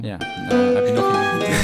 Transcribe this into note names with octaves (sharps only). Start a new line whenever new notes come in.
G5
B3
G4
G#5
G#3